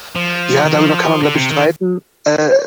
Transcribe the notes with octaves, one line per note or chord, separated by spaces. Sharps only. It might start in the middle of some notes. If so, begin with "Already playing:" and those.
F3
D#3
F3
D3
C3
D#3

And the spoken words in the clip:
ja, darüber kann man, glaube ich, streiten äh,